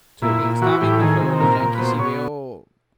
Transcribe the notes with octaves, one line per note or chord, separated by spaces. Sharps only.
A#2 E4
A#2
E3 F#4
A2 G4
D#3 G#4
C3
A#2 A#4
A#2
B4
B2 C5
B2 C#5